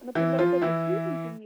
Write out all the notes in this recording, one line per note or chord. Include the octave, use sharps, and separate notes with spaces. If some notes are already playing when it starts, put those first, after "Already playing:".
E3 E4
F3 F4
E3 E4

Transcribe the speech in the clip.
например, опять же, в среднем звене